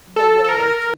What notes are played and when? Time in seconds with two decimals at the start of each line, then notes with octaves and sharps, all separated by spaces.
0.16 A4
0.44 A4
0.49 A#4